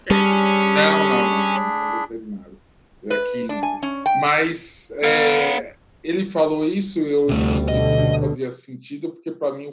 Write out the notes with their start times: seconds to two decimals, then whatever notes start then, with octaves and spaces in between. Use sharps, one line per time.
0.10 G3 C#4 D4 G#4 B5
3.10 B4
3.49 D4
3.63 G#5
3.83 C#4
4.06 G5
5.04 B3 F5
7.29 D2 C3 G3 A3
7.68 B2 D3 D#5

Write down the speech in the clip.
Sérgio? Não, não, não, não é veterinário. é químico. Mas é, ele falou isso, eu entendi que não fazia sentido, porque para mim o